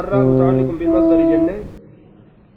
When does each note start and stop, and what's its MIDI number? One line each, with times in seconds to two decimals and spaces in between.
0.13 0.66 48
0.86 1.46 64